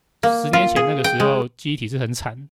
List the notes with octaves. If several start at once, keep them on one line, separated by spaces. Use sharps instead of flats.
A#3
F4
G#4
G5
G#3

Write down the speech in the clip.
十年前那个时候，记忆体是很惨。